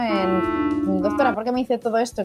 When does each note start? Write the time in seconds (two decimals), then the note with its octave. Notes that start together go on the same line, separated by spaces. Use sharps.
0.09 A3 E4
0.21 F4
0.33 E4
0.43 D#4
0.56 D4
1.03 G#3
1.18 A#3